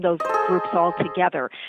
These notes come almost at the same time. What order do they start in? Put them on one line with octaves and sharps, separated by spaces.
D#5 C5 A4 G#4